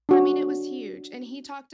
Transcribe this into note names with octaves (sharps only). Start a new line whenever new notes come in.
D4 F#4